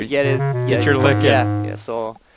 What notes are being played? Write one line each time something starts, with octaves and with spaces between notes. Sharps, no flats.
B2
C#3
B2
G#2
G#2